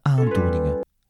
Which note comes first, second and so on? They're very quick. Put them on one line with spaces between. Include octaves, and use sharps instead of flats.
A4 C#4 F4 B4 G3